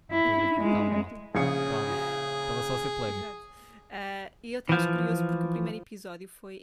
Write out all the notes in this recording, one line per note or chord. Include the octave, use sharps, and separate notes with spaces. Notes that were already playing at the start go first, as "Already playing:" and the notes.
E4
G#3
A#1 C#3 G#4 C#7
E3 F3